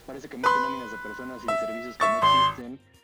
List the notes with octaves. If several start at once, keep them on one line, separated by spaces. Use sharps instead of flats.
B4 B5 C6
E5
E5 C#6 A6
G#1 C6